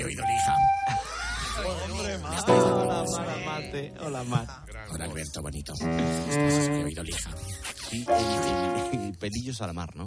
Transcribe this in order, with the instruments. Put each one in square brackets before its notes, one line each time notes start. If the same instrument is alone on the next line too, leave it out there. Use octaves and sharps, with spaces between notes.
[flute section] G5
[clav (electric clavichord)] G2 B2 F#3 B3 E4 A4
[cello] E2
D3
[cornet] C#4 [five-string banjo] E4 D5 F5 [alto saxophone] F4